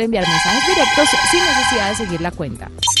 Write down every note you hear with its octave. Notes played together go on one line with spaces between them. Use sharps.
G5 G#5 B5 C6 G6 G#6